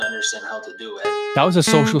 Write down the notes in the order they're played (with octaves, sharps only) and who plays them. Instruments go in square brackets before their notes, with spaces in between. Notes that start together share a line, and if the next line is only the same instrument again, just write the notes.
[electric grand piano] G6
G#4
A3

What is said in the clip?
understand how to do it. That was a social